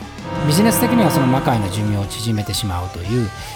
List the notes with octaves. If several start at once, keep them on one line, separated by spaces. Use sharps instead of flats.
G2 C3 E3 F3 D#4